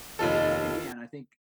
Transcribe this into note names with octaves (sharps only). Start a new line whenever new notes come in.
F1 D#2 F4 A4 D#5